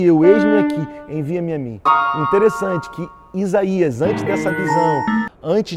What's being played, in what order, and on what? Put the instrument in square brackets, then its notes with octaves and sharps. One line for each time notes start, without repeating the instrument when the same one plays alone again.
[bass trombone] D4
[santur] F5 A#5 C#6 D#6
[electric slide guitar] A2 D#4 G4
[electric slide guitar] D#4 A#4 [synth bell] B6 C7
[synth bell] F#6
A5 A#5 A#6
A3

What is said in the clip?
eu: Eis-me aqui, envia-me a mim. O interessante é que Isaías, antes dessa visão, antes